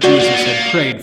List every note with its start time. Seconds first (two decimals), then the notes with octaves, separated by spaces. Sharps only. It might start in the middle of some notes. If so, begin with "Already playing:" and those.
0.02 G#3 F#4 D5 F#5
0.20 A#3
0.33 B3
0.46 A#3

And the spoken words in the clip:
Jesus had prayed